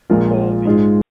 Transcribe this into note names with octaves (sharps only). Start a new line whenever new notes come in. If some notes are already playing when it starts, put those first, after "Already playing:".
A#1 A#2 G#3 F4 A#4
G#2 G#3 F4